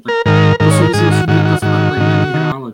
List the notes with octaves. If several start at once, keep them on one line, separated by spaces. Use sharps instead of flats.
A#4
G#2 D#3 A#4
G#2 D#3 A#4
C#5
A#4
G#2 D#3 G#4
F#4
G#2 D#3 F#4
F#4
G#2 D#3 F#4
G#2 D#3
D#3